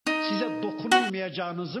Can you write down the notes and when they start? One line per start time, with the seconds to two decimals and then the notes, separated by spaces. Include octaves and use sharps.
0.07 D#4
0.91 F#4